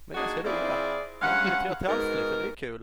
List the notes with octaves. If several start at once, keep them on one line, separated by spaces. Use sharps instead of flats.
A#3 D4 D#4 F#4 G#4
E3 C4 E4 F4 G#4 D5
G2 G#3 C#4 F5 F#5
G#2 B2 A#4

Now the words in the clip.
Men ganska roliga. En är tre och ett halvt liksom. Det är kul.